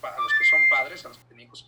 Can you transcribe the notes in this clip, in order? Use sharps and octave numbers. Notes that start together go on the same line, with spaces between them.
D6
A6
C7